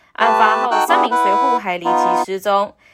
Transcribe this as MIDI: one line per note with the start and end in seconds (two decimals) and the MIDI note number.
0.20 0.65 57
0.20 0.65 67
0.20 0.65 71
0.20 0.65 81
0.71 0.84 63
0.71 0.84 66
0.71 0.84 69
0.71 0.84 79
0.71 0.84 88
0.71 0.84 90
0.89 1.05 59
0.89 1.05 62
0.89 1.05 64
0.89 1.05 67
0.89 1.05 68
1.11 1.57 64
1.11 1.57 71
1.11 1.57 78
1.85 2.22 59
1.85 2.22 63
1.85 2.22 65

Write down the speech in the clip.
案发后，三名随护还离奇失踪。